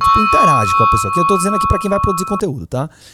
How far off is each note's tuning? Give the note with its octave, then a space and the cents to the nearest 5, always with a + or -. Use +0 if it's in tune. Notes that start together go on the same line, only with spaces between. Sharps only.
C#6 +0 E6 +0